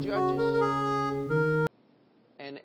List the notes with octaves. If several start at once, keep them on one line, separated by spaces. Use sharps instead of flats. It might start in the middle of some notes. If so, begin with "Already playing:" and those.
Already playing: C#3
F#4
A#4
A#4
G#4
D#3 A#4